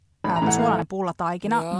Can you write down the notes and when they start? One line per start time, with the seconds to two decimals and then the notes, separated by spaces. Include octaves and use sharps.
0.24 A1 B5
0.36 A#5
0.42 A2 E3 A3
0.47 F#5
0.59 F5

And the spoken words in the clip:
äh, suolainen pullataikina, Joo.